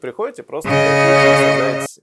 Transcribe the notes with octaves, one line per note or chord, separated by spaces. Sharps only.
C#3 D#5